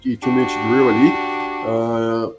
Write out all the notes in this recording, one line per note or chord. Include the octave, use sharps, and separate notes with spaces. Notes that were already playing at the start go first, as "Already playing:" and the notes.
D4 F#4 G4